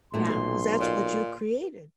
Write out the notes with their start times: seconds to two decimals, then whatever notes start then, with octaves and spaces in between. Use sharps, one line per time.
0.14 B1 A#2 A3 C6
0.81 A#2 D#5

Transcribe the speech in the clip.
Yeah. Because that's what you created.